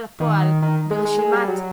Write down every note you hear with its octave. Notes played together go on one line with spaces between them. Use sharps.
D#3
D#3
G#3
G#3
G#3
G3
F#3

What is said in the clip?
לפועל ברשימת